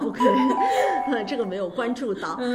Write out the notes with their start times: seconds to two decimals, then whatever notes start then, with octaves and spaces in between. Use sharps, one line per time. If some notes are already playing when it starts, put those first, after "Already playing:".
0.20 B5
0.39 A5
0.57 G5
0.77 F#5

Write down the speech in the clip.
OK，这个没有关注到。